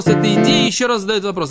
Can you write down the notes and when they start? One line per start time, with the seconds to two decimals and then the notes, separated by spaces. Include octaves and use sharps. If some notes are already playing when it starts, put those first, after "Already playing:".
0.06 D3 F3
0.36 F3 A3